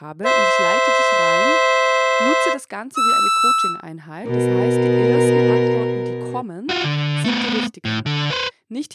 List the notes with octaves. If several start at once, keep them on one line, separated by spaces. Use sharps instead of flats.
C5 E5
E6
B2 A#4
F4 F#4
D3
A3 B3
A2
D3
B4 C5